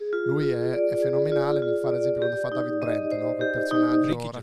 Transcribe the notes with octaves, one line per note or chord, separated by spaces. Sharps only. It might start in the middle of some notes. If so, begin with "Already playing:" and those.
Already playing: G#4
F4
F4
D5
G#4
F4
F4
D5
G4
D#4
D#5
C5
G4
D#4